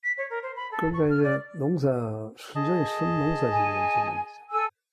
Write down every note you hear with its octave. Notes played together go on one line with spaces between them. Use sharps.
B6
C#5
A#4
C5
B5
A4
C#6
F6
D5
G#4 D#5 A5
G#5
A4 G#5 E6